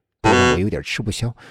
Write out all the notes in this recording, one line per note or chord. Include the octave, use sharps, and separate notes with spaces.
A2
B2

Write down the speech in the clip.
都让我有点吃不消，